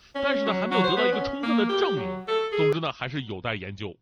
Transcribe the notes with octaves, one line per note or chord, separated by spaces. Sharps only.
C#4
F#3
F#3
C5
B3
C#4
A#3
G4
F#3
A4
G#4